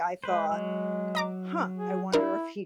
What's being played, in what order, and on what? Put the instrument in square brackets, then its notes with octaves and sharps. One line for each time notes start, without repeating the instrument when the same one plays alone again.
[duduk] G#3 [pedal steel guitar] B4 C5
[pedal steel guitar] F#3
[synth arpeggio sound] D#5 A#5 D6
[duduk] G#4
[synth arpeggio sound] D4 A#4 F5 [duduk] E4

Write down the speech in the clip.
I thought huh I wonder if he